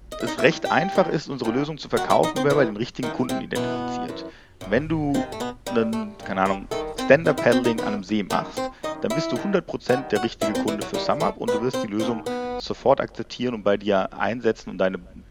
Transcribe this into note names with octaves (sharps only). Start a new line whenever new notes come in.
D#5
E5
D#4 D#5
D#2 E4 E5
D#3
G4 G5
D#2 D#3
D#2 D#3
D#2 D#3 F#4 F#5
E4 E5
D#4 D#5
C4 C5
D#2 D#3 E3 E4
F#2 D#3 E3 D#4
C3 C4
F#2 B2 E3 B3
F#2 E3
F#2 E3
G2 C3 D#3 C4
A3
B2 B3
G2 D#3 G3
A3
G2 D#3
G3 G4
G2 D#3 A3 A4
C4 C5
F#2 D#3 C4 C5
E4 E5
C4 C5
D#4 D#5
F#2 D#3 B3 B4
F#2 D#3 A3 A4
C4 C5
F#2 D#3 D#4 D#5
E4 E5
G2 D#3
G2 D#3 F#4 F#5
F#4 F#5
G2 D#3 E4 E5
C4 C5
E3 E4
F#3 F#4
G2 D#3 G3 G4
A3 A4
D#2 D#3 B3 B4
C4 C5
D#2 D#3 C4 C5
B3 B4